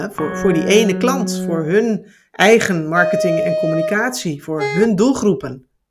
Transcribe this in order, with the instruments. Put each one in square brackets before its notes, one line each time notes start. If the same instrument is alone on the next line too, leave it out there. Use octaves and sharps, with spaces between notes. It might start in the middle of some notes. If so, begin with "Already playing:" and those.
[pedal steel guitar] F#3 C#6
[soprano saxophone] D#5
G#4